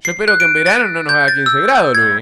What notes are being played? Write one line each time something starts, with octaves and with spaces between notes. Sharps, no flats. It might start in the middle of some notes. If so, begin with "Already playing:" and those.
C7
F#6
D7
A6
G6
A6
E6
G#6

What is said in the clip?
Yo espero que en verano no nos haga 15 grados, Luis.